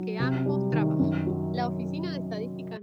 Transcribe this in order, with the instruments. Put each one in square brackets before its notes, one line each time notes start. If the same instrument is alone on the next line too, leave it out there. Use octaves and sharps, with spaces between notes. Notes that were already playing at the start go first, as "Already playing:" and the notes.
Already playing: [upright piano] F#3
C3
G3
D#3
F#2
F#3